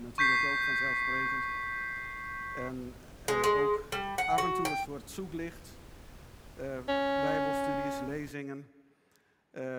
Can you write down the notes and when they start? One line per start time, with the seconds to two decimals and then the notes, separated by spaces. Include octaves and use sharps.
0.18 C#6 G6 B6 C7
3.28 G#3
3.44 G#3
3.92 G3
4.18 F#5
4.38 F#4
4.65 G5
6.89 C#4